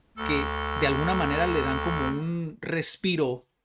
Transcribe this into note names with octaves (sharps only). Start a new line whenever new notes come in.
D2 A4